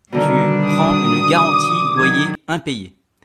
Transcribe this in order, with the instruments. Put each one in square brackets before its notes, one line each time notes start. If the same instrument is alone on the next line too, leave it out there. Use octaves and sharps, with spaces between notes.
[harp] B2 D3 D#3 [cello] G3 D4
[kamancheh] D#6
[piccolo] D6
[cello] D#3 F#3 [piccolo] G#6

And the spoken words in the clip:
tu prends une garantie loyer impayé.